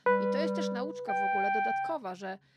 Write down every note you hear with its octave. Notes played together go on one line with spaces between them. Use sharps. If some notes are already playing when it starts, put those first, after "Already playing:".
G3 B4
G5